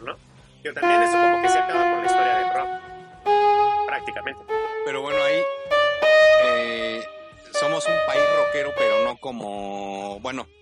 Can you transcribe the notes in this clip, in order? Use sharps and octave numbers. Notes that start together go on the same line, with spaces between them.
F4
F4
F#4
F4
F#4
G#4
A4
C#5
D5
D#5
D5
D#5
D5
C#5